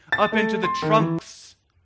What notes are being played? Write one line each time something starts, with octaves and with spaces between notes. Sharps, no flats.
A6
A3
C6
D#3
E3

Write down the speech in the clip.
up into the trunks,